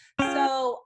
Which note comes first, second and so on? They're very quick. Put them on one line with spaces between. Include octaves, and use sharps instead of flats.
C#4 G5 G#4 F4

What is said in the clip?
So,